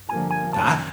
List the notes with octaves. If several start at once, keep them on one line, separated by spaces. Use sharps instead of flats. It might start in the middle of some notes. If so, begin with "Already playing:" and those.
G2 D3 F3 A#3 G#5
G#5
F#2 D#3 F#3 A5